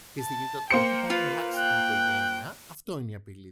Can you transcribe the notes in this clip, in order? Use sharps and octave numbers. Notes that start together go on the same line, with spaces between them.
A5
A#3 C5 G5 C#7
F4 B4
G5 F#6